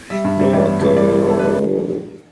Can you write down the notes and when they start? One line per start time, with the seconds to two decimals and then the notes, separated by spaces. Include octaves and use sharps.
0.10 G3 E5
0.24 G2
0.39 G3
0.53 A1 D5
0.67 B3
0.82 A1
0.96 G3 D5
1.11 G3
1.25 B3 A4
1.39 B4